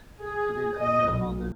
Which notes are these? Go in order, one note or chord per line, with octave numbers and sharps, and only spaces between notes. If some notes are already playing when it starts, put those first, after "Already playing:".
G#4
D#5
B1